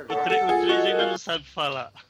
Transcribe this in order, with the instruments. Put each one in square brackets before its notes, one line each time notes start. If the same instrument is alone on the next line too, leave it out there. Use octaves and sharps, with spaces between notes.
[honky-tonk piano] A4 [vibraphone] F#5
[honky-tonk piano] A4 [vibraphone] F#5
[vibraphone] F4 [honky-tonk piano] G#4
[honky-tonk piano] F#4 [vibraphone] D#5
[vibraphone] A#4
[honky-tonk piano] F4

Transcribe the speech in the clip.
o, tre- o 3 ainda não sabe falar.